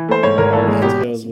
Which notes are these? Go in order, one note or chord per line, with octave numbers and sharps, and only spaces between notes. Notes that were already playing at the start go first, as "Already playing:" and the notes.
Already playing: E3
A3 C5
G#2 C#5
G#1 A#4
E3 A4
G#3
B2 G4